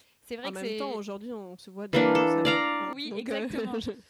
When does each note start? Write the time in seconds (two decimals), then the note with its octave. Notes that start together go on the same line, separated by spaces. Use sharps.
1.93 E3 A#3 D4
2.15 A4
2.45 D5 F5 A#5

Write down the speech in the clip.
C'est vrai en même temps, aujourd'hui, on se voit dans mon salon. Hein. oui, euh, exactement.